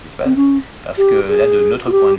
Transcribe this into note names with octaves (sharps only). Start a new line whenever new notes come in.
C4
C#4
G4
G#4
F4
G4